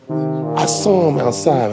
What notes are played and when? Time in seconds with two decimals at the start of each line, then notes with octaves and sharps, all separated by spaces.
0.09 C3 D#3
0.43 A#2
0.77 G2
1.11 G2
1.45 F3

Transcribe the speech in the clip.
I saw him outside.